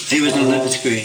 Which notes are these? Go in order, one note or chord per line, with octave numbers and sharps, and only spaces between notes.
C3
C#3
B2
C3